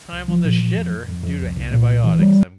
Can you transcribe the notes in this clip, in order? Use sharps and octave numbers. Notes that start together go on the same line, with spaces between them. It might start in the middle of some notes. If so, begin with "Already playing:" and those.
C2
F3
A#2
F3
F2
F2
F2
F2
C2
C2
A#2
C2
E3
G3